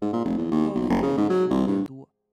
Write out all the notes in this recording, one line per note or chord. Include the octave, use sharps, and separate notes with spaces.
G#2
A#2
F1
E2
D#2
B1
F#1
C#3
G#2
F#3
C2
G2